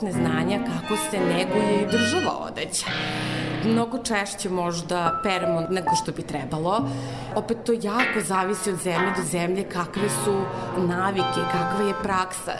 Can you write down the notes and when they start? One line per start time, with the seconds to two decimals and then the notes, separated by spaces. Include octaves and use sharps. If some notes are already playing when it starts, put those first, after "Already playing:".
0.12 F2 B2 G3
0.44 A#3 C4
0.82 D#4 A5
1.14 D3 B3 C#4
1.48 C#3 F#3 C4 D#4
1.89 G1 D#5 F#6
2.87 B1 D#3
5.06 E6
5.43 E5
5.87 A5
6.79 B2 C#4
7.99 C#4 D4 F4 A4 A#4 C5
8.35 F#3
8.95 A#2 D3 G#3 C4
9.96 A#2 C#3 F#3
11.18 B2 F3 A4 C5 G5
12.00 D1 E2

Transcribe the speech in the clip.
neznanja kako se neguje i država odeća mnogo češće možda peremo nego što bi trebalo. Opet to jako zavisi od zemlje do zemlje kakve su navike, kakva je praksa.